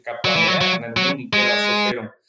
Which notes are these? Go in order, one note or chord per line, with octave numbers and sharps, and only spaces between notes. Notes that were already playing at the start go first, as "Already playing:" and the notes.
F#3
E3
F#3
F#3
F#3
G#3